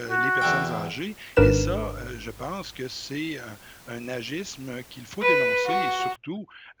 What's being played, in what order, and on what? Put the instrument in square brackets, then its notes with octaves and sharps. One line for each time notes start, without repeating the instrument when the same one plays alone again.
[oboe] F#4
[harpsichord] E2 D3 G5
[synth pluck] G#1 G#2 D4 A#4 B4 E7
[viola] B4
F#4